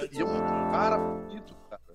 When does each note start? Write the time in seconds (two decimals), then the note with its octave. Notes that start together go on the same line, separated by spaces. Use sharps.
0.17 F2 A3 D4 G4 A4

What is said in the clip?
verdade, e é um é cara bonito, cara.